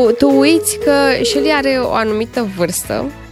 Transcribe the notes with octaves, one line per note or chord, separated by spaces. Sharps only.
A#4
G#4
G#4
A#4
A#4
G#4